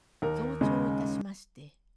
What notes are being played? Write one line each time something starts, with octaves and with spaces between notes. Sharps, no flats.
D#2 A#4
C#3 G#3